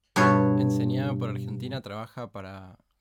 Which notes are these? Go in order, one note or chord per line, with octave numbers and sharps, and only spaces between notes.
G2 B2 C#5